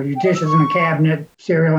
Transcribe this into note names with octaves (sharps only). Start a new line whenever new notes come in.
G5
D#5
E6
C#6